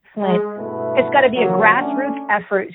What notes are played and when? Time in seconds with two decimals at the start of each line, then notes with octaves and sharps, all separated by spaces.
0.23 G#3
0.57 G2 B2 A3 B3 E4 B4
1.34 D3 F3 F#3 A#3
1.77 A3 C#4 D4